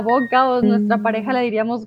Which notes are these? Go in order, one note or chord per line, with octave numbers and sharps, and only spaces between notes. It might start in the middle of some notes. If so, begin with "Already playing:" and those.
A#6
G#3